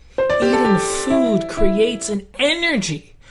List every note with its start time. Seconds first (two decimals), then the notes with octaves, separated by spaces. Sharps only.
0.18 C5
0.30 D5
0.42 G4
0.53 A4
0.65 G4
1.10 E4
1.57 E4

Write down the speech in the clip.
Eating food creates an energy